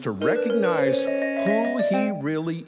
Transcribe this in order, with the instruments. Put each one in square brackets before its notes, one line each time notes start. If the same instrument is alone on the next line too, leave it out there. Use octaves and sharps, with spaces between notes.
[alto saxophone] D#4 [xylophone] A#4
[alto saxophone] D4 [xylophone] B4
[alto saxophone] C#4 [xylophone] A#4
[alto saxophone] D4 [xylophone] B4
[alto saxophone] C#4 [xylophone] C5
[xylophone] C#5
D#5
D#5
E5
D#5
E5
D#5
D5
[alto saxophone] C4 [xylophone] G5